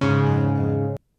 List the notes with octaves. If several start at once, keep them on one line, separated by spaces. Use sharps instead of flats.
G#2 C#3